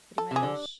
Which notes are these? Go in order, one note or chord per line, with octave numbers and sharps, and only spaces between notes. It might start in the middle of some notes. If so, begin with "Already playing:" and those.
A4
C3
G#4
D3